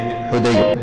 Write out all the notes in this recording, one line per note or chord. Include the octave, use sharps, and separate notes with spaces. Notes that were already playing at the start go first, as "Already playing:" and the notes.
Already playing: F4
F3 D#4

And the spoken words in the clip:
حدير.